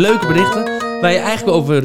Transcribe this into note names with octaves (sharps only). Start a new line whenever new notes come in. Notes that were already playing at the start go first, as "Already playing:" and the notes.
A#4
B2 B4
B4
A#3 D#5
C#5
A#3 D#5
A#3